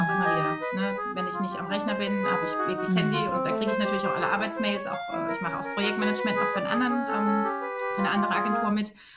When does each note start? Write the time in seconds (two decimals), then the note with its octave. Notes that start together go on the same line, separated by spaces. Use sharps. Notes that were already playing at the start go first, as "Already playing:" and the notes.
Already playing: G#5
0.08 G4
0.25 D#5
0.44 D#4
0.61 B4
0.79 B4
0.97 G#4
1.15 G#4
1.34 F4
1.51 G4
1.69 D4
1.87 C5
2.05 B4
2.24 G#4
2.41 D#4
2.59 F#4
2.77 F#4
2.95 F#4
3.13 F4
3.31 C4
3.48 A3
3.66 C5
3.84 G4
4.03 C5
4.20 A4
4.38 E4
4.56 C5
4.75 C#5
4.93 F5
5.11 E4
5.28 A#4
5.46 C#4
5.65 A#4
5.82 F#4
6.01 B4
6.18 B4
6.36 G#4
6.54 D5
6.72 G#4
6.90 C#4
7.08 A4
7.26 C#4
7.45 G4
7.61 B4
7.80 G4
7.97 F4
8.16 F4
8.34 G#4
8.52 A#3